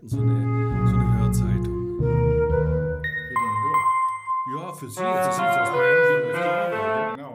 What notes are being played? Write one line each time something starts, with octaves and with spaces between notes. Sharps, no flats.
A#2 C#4 G#4
B1 A#2 F#3
F4
D2 B2 D#3 A#4
D#2 B4
A#6
C6
C6
F#3
F4
B4
F3
A3